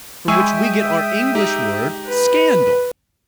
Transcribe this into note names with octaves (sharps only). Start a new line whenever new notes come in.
G#3 E5 G5 G#5 C#6 D#6 E6
D#4 G4
B4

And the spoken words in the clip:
from which we get our English word scandal.